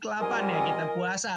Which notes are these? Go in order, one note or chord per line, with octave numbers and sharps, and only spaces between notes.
G#2 G3 C4 F4 A#4 D#5 G#5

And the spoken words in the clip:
ke-8 ya kita puasa